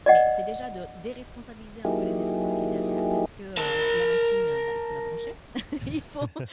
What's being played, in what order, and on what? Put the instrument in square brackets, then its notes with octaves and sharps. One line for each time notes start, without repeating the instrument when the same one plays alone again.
[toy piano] D5 D#5 F#5
[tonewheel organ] F#3 A#3 D#4 E4 G4 G#4
[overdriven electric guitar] A#4 A5